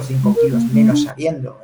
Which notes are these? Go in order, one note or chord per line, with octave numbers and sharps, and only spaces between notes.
G#3
A#4
A#3
A3
D4